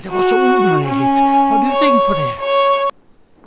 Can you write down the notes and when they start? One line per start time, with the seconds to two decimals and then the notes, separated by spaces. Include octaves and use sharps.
0.11 F#4
0.85 C#4
1.68 C#5
2.40 C#5